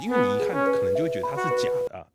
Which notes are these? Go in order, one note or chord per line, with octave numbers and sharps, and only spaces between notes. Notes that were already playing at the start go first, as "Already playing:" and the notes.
Already playing: G#5
B3 B4
G#4
C#4
B4
E5
B5
F#4
B4